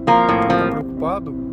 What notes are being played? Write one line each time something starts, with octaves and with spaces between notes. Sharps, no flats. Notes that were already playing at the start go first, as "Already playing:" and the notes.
F3 A#3
A2
F3